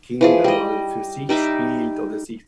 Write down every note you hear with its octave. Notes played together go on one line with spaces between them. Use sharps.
E3 F3 G#4
G3 D#5
G3 D#4 E5 D6